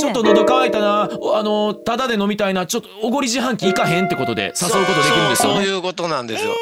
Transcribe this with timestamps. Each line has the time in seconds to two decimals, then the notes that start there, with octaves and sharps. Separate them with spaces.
0.24 D#4 F4 G#4 A#4 D5 D#5
3.62 F#4 C#5 F5
4.72 C5 D5 F#5 C#6
5.25 B5
5.40 C#4 F#5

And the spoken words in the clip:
ちょっと喉乾いたなあのただで飲みたいなちょっとおごり自販機行かへんってことで誘うことできるんですよねそうそういうことなんですよ。